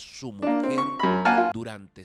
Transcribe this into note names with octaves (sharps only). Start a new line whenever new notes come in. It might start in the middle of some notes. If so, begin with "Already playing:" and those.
A#3 D4
C4
C#6
F#2 B5
A#3 F#5 G#5 A5 F6
F4